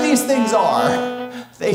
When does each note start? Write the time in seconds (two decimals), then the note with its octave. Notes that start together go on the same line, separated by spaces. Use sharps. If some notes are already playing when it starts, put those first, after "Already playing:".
Already playing: B3
0.32 A3
0.76 B3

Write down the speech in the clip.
these things are, they